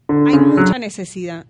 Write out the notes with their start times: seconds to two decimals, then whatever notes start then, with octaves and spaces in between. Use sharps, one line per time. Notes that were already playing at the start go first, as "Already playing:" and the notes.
0.09 D3
0.33 C#3
0.57 F#3